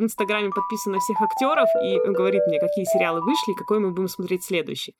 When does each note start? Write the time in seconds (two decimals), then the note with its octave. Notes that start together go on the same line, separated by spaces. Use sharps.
0.18 B5
0.52 D6
0.57 B5
0.96 B5
1.16 A5
1.37 G5
1.56 E5
1.75 B4
1.92 B4
1.95 A4
2.15 B4
2.30 B4
2.35 D5
2.55 D5
2.87 E5
2.94 G5
3.14 D6
3.22 B5
3.28 A5
3.35 B5